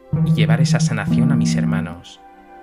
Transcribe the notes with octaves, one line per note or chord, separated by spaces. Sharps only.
D#3 E3
E3 A#3